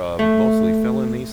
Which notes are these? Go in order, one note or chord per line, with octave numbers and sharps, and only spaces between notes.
A3